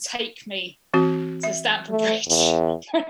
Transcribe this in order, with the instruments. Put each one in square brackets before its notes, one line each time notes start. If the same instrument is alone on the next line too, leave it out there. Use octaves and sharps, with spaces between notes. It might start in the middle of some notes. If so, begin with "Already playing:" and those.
[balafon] E3 C4 F#4
E5
[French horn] A3
E2